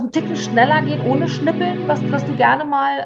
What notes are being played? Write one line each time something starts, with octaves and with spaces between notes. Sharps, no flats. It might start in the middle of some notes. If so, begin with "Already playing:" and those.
B2 D3 G#3 B3 F#4